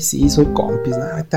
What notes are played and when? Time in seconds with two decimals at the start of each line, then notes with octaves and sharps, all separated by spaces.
0.22 G#3 C4
0.44 G#3 G4
0.69 A#4
0.92 E5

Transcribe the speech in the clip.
sí, soy compis, nada, vete